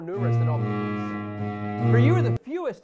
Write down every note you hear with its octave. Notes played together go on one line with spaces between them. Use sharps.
A#2
G#2
G#2
A#2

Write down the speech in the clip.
numerous than all peoples. For you are the fewest